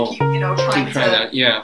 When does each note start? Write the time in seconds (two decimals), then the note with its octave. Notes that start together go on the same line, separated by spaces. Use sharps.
0.20 C#3 A#4
0.58 C5